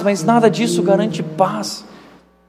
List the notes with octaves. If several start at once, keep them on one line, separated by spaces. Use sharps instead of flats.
D#3
F3
D#3